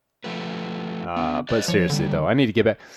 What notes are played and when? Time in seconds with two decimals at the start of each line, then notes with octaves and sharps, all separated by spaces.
0.24 F3 A3 B4
1.16 D3 B3
1.49 B4 D5 D#5
1.68 F3 C#5
1.90 D3 E3 G3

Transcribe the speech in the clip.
Uh, but seriously though, I need to get back.